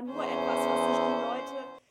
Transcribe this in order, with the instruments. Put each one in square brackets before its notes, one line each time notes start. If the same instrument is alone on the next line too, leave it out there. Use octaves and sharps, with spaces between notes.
[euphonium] E2 [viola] C#4 C5